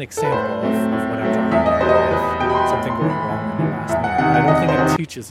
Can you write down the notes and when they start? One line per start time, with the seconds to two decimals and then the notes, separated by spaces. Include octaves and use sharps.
0.17 A4
0.25 B4
0.32 A2 C5
0.62 F#3 A3 C4
0.92 A2
1.21 F#3 A3 C4
1.51 E2 E5
1.66 D#5
1.81 B2 G3 B3 C5
1.89 D#5
1.95 C5
2.11 E2 B4
2.40 B2 G3 B3 G5
2.49 B5
2.55 C6
2.70 A2 B5
2.90 C6
3.00 E3 B3
3.10 B5
3.29 A2
3.59 E3 B3
3.89 E2 E5
4.04 F#5
4.18 C3 D#3 F#5
4.34 F#5
4.48 E2 D#5
4.68 C5
4.78 C3 D#3